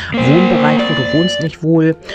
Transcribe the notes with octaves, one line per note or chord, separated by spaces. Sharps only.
A#3 C5
D5